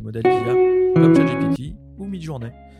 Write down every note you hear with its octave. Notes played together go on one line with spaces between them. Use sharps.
F#4
E3
C#4